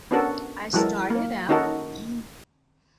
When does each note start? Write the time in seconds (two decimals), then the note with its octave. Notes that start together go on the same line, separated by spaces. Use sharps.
0.11 B3 C#4 D4 F#4 A4 A#4
0.73 E3 F#3 G#3 A4 A#4
1.10 A#3
1.49 D#3 C#4 D#4 F#4 A4 A#4